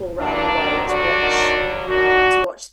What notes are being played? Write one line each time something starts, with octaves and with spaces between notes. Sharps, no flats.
G2 D3 F#3 A#3 D4
D2 C3 D#3 F#3
G2 D3 F#3 D4 F#4
F#2 D#3 F#3
G2 F#3
F#2 D#3 F#3 D4 F#4